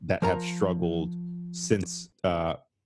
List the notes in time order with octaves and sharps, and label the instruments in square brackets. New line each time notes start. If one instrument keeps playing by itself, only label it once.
[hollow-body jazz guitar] F3 A#4 A#5